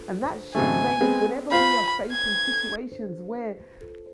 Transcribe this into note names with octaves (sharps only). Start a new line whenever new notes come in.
G#1 C#3 A3 G#5
G#3 B3 C4
F4 C5 F5 B5
G#6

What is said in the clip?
And that should make, whenever we are facing situations where